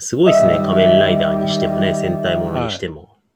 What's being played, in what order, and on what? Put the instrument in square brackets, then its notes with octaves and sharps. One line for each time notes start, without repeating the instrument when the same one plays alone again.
[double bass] D#3 G3 [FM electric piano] D#5 E5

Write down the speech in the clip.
すごいですね。はい仮面ライダーにしてもね、戦隊ものにしても。